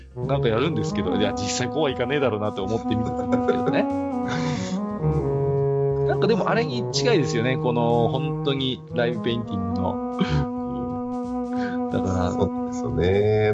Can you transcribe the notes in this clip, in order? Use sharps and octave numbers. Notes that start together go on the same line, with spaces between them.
B2
C#3
C#3
D#3
G#3
C#4
B3
B3
B3
C#4
B3
F#3
F#3
G#3
D#3
C#3
F#3
D#3
B2
C#3
D#3
E3
G#3
A#3
B3